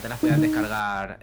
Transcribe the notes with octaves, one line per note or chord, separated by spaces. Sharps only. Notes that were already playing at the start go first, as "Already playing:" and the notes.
D#4
D3
D#4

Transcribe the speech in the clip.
te las podías descargar